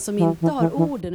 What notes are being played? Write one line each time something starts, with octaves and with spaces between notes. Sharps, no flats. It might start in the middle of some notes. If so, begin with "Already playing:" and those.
F3
E3
E3
E3
E3